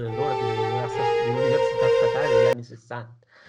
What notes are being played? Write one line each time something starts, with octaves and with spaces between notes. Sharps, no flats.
G4 A4
G#4 A#4
A#4 C5
A#4 C5
A#4 C5